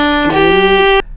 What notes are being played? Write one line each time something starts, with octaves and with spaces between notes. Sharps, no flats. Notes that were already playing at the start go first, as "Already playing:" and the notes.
Already playing: D4
G4